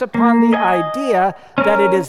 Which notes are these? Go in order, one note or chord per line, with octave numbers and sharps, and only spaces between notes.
A#3
D#5 G#5
C#4 A#4